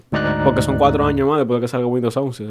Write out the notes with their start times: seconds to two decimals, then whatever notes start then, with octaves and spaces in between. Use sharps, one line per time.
0.12 D2 G#2 D#4 D5 A#5 F#6